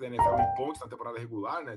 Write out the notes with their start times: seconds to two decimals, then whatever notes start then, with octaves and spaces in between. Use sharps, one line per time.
0.19 A#5
0.25 D5
0.32 F5
0.39 G5